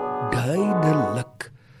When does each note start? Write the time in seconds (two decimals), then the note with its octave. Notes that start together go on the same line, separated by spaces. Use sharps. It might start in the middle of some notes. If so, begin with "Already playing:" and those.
Already playing: F#3 B3 D4 G#4
0.54 D3 G#3 B3 D#4 F#4